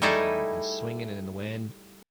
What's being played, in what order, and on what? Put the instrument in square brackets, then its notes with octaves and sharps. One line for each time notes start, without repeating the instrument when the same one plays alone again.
[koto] G3 A3 D#4 E4 G#4 A4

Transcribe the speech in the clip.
and and, and swinging in the wind,